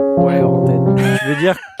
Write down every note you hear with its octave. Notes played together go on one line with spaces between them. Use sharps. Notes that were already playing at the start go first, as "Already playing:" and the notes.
Already playing: C#4 G#4
F3
C3
C3
G3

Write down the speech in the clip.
Ouais, hors antenne. Tu veux dire